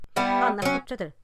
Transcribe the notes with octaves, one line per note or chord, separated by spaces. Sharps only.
G3 B3 E4
F#3 C#4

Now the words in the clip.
Hanna fortsätter.